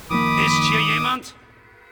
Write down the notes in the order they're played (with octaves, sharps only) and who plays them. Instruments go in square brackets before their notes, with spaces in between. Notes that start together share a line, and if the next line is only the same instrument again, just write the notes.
[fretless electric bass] F#1 F3 A#3 [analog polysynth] D#3 [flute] B5 [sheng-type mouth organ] D6 D#6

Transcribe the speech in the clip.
ist hier jemand?